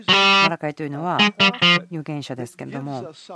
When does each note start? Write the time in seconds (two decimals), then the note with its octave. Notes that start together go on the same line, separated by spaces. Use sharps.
0.09 F#3
0.13 G3
1.19 G#3
1.40 G3
1.62 F3